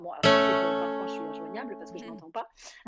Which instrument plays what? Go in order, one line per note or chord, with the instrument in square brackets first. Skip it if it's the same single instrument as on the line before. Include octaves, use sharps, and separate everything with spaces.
[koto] A3 C#4